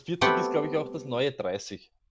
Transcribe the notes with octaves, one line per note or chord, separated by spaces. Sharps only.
G3 A3 B3 C4 F#5 G5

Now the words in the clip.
40 ist, glaube ich, auch das neue 30.